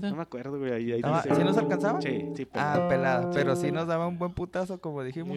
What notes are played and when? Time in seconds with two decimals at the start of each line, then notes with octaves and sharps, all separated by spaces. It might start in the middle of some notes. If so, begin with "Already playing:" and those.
1.30 E3 C#4 D4 G#4 A4
2.75 F3